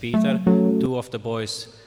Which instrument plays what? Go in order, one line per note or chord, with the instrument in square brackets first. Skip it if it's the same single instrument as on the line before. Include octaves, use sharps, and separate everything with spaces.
[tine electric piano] F#3 [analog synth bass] A3
[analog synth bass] F#3 [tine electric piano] A3 C#4 F#4 A4